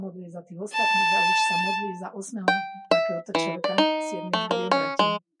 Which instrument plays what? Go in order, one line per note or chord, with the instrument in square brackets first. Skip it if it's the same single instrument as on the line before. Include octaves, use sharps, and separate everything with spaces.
[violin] A5
[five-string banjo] G5
E5
E3
D5
D#4
A3
A#3
C#4
G#3